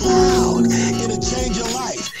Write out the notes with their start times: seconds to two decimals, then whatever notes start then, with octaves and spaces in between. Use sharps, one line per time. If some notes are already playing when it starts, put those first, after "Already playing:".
0.04 A#1 F#4
0.30 A#1
0.55 A#2
0.81 G3